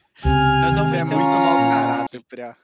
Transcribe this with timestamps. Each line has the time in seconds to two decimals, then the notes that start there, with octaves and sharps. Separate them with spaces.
0.25 C#2 C3 G#5 F6
0.72 D#3
1.10 C#4 F4 A#5
1.59 A#2